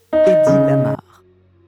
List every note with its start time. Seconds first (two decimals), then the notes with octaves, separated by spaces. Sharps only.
0.13 D#4
0.47 C#3